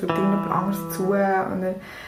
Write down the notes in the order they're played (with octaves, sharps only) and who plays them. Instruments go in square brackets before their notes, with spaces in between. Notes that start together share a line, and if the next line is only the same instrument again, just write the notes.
[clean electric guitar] E3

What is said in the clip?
schaut irgendjemand anderes zu. Und dann